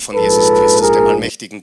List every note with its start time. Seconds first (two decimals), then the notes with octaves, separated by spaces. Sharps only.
0.14 A#1 G#2 F3 G#3 A4 B4
0.80 G#4 A#4